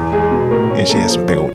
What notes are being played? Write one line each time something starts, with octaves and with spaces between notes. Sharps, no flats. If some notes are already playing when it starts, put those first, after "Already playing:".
Already playing: E2
G#3 G#4
B2
A2 A#4
C#4
A#3 A4
F3
C#5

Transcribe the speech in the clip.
and she had some big old